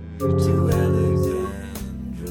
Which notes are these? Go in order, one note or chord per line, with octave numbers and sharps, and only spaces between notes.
F#2 C#3 F3 G4
F#4